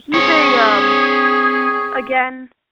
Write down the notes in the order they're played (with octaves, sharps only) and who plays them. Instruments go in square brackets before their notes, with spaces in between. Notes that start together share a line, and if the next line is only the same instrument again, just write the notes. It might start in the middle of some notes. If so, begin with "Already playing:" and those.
[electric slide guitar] C4 C#5 [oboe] G#4